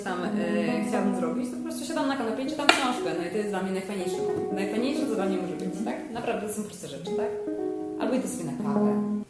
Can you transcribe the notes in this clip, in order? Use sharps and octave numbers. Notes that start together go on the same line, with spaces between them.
B3
G#3
G#3
B3
B3
C#4
D#4
F#4
F#4
G#4
F#4
D#4
B3
D#4
C#4
F#4
D#4
G#4
D#4
F#4
C#4
B3
G#3
G#3